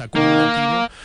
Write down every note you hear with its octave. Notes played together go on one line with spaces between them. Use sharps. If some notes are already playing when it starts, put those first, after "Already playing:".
D#3 A#3